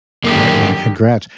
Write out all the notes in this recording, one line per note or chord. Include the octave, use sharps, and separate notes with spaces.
F#2 D3 D#3 A#3 G4